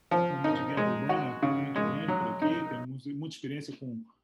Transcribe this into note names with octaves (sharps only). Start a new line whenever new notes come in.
F3
D#4
G#3
F#4
C#3
G#3
F#3
D#4